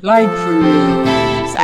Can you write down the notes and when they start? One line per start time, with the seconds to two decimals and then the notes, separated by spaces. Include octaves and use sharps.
0.15 F3 A4
0.61 F3 C4 G4
1.04 D2 A#2 C4 E4 A4 E5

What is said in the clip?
like for real. So,